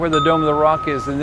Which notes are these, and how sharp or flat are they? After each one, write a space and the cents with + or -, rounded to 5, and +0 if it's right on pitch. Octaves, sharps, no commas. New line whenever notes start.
D#6 +30